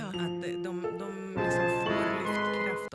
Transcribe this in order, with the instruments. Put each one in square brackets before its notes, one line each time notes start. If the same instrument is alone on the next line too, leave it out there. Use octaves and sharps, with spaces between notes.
[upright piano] F3 F7
A4
[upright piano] B1 C#3 [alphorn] F3 [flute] G#4 [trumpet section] C5 A5
[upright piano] G#1 C#6 F#7 [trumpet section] G#3 [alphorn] E4 [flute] A4
[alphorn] G#3 [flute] B4 [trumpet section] C6